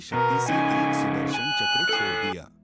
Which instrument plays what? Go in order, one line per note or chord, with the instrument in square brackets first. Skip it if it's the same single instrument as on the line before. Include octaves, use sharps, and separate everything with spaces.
[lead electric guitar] B2 [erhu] A#4
[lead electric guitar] C#3 D#4 [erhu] G#5
[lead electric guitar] G#5 [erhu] F#6
[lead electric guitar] A4 G#5